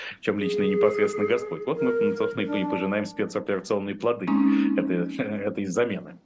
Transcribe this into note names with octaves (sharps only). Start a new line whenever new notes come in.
G#4
A#4
D4
G#3 A#3 C4 C#4 D#4